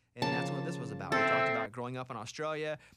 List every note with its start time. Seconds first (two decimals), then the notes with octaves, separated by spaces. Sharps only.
0.22 C#3 F3 A#3 A5
1.12 C4 A4 E5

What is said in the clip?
And that's what this was about. We talked about growing up in Australia,